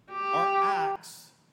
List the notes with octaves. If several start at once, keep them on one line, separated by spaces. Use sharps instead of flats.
G4